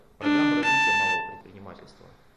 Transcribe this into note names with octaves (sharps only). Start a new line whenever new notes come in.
D4
A5